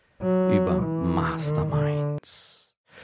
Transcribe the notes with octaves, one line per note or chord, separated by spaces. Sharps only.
F#3
E3
D#3
D3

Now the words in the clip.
über Masterminds.